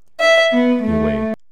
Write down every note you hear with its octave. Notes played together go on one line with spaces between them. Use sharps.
E5
B3
A3